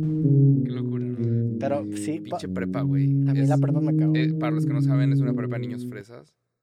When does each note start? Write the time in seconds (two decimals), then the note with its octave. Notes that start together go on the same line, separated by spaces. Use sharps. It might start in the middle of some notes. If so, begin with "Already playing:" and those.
Already playing: D#3
0.24 C#3
0.55 B2
1.18 A#2
1.49 G#2
2.43 F#2
2.74 C#3
3.68 D#3
4.31 D#3
4.62 C#3
5.24 B2
5.56 B2